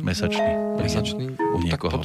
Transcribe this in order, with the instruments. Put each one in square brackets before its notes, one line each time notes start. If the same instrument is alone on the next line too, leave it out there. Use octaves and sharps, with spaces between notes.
[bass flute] G#3
[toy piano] E5 A5
[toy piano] E4 [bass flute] G#4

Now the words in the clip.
Mesačný. Mesačný? U niekoho.